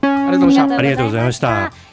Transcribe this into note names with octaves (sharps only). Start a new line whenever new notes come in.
C#4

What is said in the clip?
ありがとうございました。ありがとうございました。